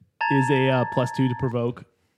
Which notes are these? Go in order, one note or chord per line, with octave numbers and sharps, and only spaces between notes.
A5 A#5 G#6 A6